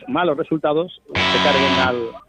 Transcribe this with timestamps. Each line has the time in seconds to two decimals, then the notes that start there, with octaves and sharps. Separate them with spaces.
1.16 F#2 E4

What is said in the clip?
malos resultados se carguen al,